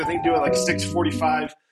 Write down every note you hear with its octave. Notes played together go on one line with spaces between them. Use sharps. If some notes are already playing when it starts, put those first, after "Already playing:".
A5
G5
F#5
E5
F#3 B4 D#5
G2
G2
B3